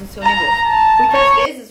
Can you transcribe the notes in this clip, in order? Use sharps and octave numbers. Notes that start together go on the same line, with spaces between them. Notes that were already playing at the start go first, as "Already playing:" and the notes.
A#5
A5
C#5